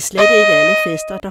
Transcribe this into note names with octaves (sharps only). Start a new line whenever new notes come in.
D#5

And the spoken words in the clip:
slet ikke alle fester, der